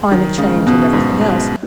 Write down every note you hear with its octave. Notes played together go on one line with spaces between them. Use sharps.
D#3 F#3
C#3 G#3
G#3
B2 B3
G#2
B2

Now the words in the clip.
climate change and everything else,